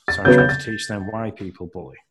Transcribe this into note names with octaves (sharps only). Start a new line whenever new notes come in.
A6
C#3 F#3 B3 G6
G6
A6